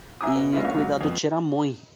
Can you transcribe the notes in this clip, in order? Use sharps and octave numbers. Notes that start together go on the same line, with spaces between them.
E5 G#5 A#5 D6 D#6
B2 B3
G#3 B3 C#4 D4 E4 F4
C2 C#5
G#2 F#3
F2 B3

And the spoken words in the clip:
e cuidar do Tiramõe,